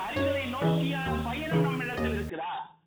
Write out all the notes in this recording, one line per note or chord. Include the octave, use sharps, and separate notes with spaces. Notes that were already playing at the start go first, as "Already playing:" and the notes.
F#2 C#5
C#3 E3
D#2
C#3 E3
D#2 D#5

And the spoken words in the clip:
அறிதலை நோக்கியான பயணம் நம்ம இடத்தில் இருக்குதா?